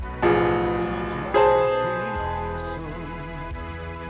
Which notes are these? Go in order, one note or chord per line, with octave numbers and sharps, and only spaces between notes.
A1 F3 G#4
G#4 C5 A5